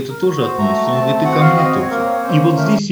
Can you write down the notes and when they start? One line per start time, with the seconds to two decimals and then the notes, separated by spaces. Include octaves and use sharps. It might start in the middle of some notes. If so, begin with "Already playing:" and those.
0.09 A#4
0.25 F#4
0.42 C5
0.59 A3 A#5
0.91 C4 A5
1.24 F#4 F#5
1.40 F5
1.57 C4 D#5
1.74 C#5
1.90 A#3 A#4
2.07 C#5
2.23 C#4 C5
2.39 C5
2.56 A3 A#4